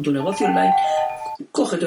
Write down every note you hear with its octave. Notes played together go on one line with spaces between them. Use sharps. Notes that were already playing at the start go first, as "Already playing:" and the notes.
A5
A5
F#5
G5
G5
F#5
D#5
A5
A5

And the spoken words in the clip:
tu negocio online, cógete